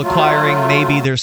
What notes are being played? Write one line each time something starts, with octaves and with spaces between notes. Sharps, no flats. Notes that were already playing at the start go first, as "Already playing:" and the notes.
F#3 A3 F4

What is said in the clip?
acquiring, maybe there's